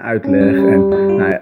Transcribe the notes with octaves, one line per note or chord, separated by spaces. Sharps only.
C#4
G3
G3
G3
G3
F4